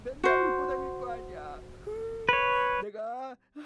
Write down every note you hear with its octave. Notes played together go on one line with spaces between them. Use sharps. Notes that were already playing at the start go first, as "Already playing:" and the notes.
F#4 C5
B4 C#5